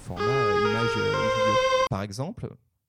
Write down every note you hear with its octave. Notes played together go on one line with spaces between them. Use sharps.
G#4
A#4
C5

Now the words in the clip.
format image ou vidéo. Par exemple,